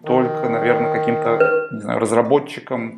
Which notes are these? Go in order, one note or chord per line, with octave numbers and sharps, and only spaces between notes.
D#3
B4